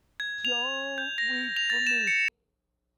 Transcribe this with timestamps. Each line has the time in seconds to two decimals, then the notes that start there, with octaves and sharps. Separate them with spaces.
0.20 G#6
0.45 F7
0.98 G6
1.18 A#6
1.56 F7
1.70 A6
1.87 E7
2.07 C#7